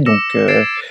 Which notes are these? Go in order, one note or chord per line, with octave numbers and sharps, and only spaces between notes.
D6 E6 A#6 C#7 E7
G#6 A6 C7 D7 E7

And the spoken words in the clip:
Donc, euh,